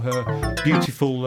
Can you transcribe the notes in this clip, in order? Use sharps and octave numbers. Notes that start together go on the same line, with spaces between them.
C6 A#6
A2 D3
A#1 A2 A6
B4 C5 E5 G#6 A6
D#3 F3 A#3 C4 F4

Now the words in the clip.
her beautiful